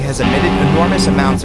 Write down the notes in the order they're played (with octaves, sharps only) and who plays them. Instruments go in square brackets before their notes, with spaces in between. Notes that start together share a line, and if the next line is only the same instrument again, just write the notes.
[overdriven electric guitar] F#2 G3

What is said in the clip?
has emitted enormous amounts